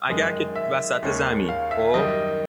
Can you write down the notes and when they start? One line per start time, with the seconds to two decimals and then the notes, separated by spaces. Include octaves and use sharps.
0.09 F#2 D#3 G#3 D#5
0.56 E5
1.03 D#2 D#3 G#3 C#4
1.48 F5
1.71 E5
1.94 F#2 D#3 G3 D#5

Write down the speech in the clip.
اگر که وسط زمین خب